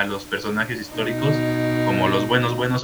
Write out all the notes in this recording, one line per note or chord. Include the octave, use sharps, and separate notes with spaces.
B2 D#4